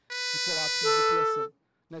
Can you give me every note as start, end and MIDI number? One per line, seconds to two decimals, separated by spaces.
0.11 1.34 71
0.83 1.44 69